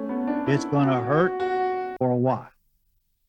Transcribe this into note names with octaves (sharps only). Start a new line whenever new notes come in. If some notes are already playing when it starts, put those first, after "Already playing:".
Already playing: A3 C#4
B3
D4
E4
F#4
F#4
F#4